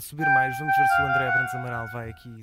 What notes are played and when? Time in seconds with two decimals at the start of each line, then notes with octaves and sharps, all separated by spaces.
0.21 G5
0.68 G5
0.90 F5
1.08 F5
1.26 F#5